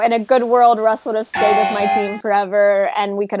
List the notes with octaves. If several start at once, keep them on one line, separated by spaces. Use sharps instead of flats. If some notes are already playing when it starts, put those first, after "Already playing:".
F#4 C5 G5 A5
G#2 G#4